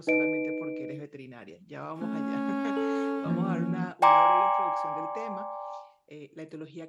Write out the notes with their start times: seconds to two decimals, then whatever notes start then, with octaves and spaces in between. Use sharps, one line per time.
0.07 D#4 B4 D#5 D7
2.02 A3 C#4
2.77 A4
3.26 E3 F3 A#3
4.02 D5 G5 G#5 A#5 C6 D6